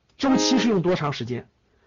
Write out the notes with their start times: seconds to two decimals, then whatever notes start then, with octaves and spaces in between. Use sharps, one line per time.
0.25 C5
0.29 D#4
0.33 G#4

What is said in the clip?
周期是用多长时间？